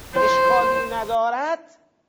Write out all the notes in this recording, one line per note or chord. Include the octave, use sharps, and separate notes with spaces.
C5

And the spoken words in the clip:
اشکالی ندارد